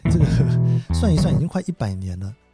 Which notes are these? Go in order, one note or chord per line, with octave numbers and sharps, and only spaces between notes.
D#2 A2 E3
E1 A#1 D#3
B2 E3
E2
F#1 D#3 F#3